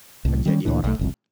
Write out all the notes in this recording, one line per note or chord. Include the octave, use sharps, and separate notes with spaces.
C2 A2
D#3 G3 C#4
D2 A#2 D3 E3
B1 A3
F#1 C2 F2